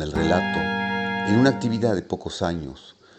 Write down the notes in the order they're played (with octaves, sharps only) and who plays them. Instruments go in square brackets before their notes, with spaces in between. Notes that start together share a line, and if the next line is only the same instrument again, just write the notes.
[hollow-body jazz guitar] G2 [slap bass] A#2 B3 [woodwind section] A#4 F5 [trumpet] G#5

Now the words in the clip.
el relato, en una actividad de pocos años,